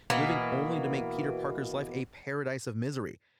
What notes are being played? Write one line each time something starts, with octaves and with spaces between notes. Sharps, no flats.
B2 E3 A#3 B3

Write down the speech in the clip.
living only to make Peter Parker's life a paradise of misery.